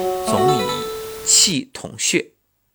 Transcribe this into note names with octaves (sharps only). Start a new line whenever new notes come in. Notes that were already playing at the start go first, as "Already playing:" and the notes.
Already playing: F#3
A3
F#4
A4
B4
A4